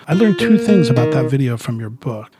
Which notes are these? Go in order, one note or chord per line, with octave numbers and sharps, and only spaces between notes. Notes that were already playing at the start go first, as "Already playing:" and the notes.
F4
A#3
A#3
D#3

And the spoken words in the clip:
I learned two things about that video from your book.